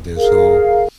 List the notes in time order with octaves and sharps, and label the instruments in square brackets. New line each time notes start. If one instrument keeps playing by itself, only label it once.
[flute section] G#4 A#4 F5